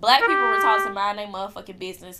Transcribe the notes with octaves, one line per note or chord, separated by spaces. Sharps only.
A#4
G4